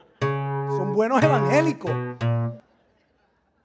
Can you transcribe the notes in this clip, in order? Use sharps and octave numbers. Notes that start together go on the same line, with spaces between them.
C#3
C#3
B2
A#2